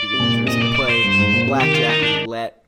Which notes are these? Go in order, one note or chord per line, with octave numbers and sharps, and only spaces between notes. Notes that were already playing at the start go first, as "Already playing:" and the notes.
Already playing: D5
C3
A#2
C3
A#2 D#5
D5
D5
C5
G2
G#2
A#2
C3
D#3 G4
F4
D#4
D4